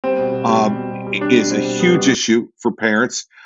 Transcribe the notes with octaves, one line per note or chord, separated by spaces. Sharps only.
G3 C4
B2
B2
G3
G3
B2
B2
G3
G3 D4
B2
B2 C4
G3
G3 B3
B2